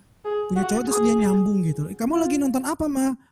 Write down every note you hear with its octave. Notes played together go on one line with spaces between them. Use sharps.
G#4
F#4
G#4
F4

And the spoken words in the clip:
punya cowok terus dia nyambung gitu. Kamu lagi nonton apa mah?